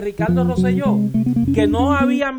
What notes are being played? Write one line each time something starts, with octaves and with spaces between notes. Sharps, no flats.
E3
F2 F3
C3 F#3
C3 G#3
C3 A3
B3
A#3
F2 C#4
D4
F2
C#4
B3